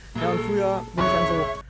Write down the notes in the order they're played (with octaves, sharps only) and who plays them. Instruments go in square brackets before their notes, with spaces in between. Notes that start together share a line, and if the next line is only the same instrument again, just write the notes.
[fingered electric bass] A#2 [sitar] F#3 G#3 A4
[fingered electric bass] C2 F#2 [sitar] B2 D#3 G#3 [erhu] C#5 [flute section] E5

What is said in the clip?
Ja, und früher bin ich an so